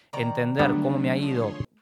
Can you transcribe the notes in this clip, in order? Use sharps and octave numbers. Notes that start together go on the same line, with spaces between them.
D#3 D5 A#5
D3 F#3 G3 A3 B3 D4
F3 G#4 C#5 C6